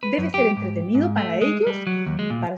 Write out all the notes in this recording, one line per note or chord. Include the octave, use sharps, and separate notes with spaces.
B4
F#2
G4
G#2
G#2
A3
G#3
G3
F#3
D#2
G#3
A#2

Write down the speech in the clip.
debe ser entretenido para ellos, para